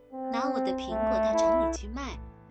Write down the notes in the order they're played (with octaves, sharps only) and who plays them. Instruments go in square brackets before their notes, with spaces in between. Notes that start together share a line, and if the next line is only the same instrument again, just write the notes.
[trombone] C4
A3
E4